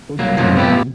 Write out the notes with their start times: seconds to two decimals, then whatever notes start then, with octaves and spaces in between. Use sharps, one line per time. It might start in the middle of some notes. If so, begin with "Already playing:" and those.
0.19 C2 F#3 A#3
0.38 F#2 C3 F3 F#3 A#3
0.57 B3 E4 F4 G4